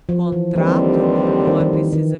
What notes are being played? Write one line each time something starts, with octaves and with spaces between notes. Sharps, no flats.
F3
E3
D#2 D3 E3 G3 C4
D#3
E3
D#3
D#3